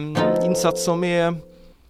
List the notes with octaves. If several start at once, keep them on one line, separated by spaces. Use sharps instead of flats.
F3 B3 D#4 F4 A4